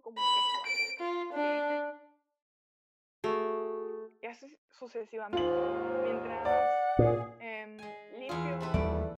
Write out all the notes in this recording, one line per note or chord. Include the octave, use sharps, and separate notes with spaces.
B5
D7
F4
D4
A3 F#4 G#4
D#2 G#2 F4 F5 F#7
D5 F#5
A#2 G#4
G#3 G#5
E2 F4 G#4
C3 E4 A4 B4
D#2 G3 A3 D5